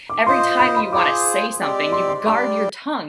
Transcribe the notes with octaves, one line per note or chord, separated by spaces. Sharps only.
D6
F4 C5 D#5 C6
B5
B5
F4 G#4 C5 D6
G#3 C4 G4 D5
C6
C6
G3 D4 G4 D5 B5